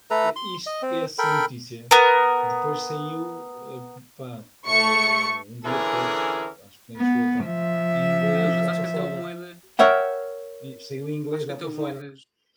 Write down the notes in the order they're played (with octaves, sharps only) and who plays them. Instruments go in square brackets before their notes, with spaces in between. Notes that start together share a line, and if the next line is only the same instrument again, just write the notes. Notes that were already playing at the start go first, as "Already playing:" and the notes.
[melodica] A3 A4 B4 A#5
C6
D#5
C4
A4 A#4 G5 B5
[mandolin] B3 A#4
[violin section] A3 C#6 C#7
[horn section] D3 E3 C#4 E4 G#4 A#4
[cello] B3
F3 E5
[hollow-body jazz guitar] A#4 C#5 E5 F#5 G5